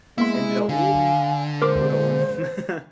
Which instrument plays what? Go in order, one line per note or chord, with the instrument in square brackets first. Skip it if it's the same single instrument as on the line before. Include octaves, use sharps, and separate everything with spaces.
[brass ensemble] G#3 [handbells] A#3 B3 C6 [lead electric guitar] E4
[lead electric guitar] D3 [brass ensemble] F5 [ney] G#5
[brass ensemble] A#2 G#3 [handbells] A#4 C6 D6 [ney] C5